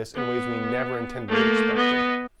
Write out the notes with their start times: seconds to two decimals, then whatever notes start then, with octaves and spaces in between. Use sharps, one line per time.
0.15 B3
1.28 A3 A#3
1.76 B3 D#5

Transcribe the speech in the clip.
us in ways we never intended or expected.